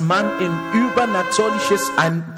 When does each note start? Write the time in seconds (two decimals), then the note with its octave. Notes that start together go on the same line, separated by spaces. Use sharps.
0.10 C#4
0.20 E4 C5
1.49 C#4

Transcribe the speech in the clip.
man ein übernatürliches, ein,